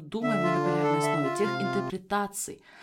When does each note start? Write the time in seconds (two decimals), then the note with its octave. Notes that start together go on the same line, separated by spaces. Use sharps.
0.23 D3 E5
0.43 F4
0.63 D4
0.83 A4
1.03 E5
1.24 F4
1.44 C3 F5
1.63 F4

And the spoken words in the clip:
думаем на регулярной основе, тех интерпретаций,